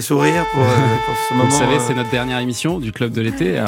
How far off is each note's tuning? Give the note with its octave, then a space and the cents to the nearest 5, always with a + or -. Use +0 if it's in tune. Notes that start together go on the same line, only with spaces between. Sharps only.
A4 +5